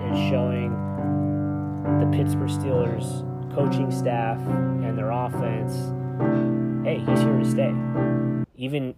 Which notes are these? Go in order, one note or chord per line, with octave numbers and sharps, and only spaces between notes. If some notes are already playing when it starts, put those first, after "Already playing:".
Already playing: G2 D3 G3
G2 D3 G3
G2 D3 G3
G2 D3 G3
C3 F#3 C4
C3 F#3 C4
C3 F#3 C4
C3 F#3 C4
C3 E3 A3 D4 G4
C3 E3 A3 D4 G4
C3 E3 A3 D4 G4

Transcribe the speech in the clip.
is showing the Pittsburgh Steelers coaching staff and their offense. Hey, he's here to stay. Even